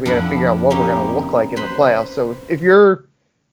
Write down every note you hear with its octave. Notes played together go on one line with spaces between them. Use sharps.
F2 D4 E4 F#5
A#3 C#4 D#4 E4 G4
B4 C5 B5 C6